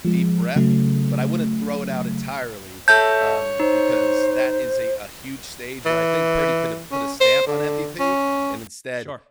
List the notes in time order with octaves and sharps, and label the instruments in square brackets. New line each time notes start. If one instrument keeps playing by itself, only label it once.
[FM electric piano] F3 G#3
C#3 F#3 A3
[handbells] A4 E5 A5 [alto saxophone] C#5 [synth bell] G6
[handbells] D#4 [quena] C5
[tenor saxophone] E3
C#4
C5
D3
C#4